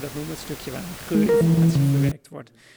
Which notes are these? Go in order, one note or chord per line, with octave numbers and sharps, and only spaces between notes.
G#3
A#4
E3
E3
C#3